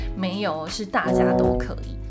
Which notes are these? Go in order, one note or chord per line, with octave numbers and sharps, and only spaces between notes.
B2 F#3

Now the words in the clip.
没有，是大家都可以。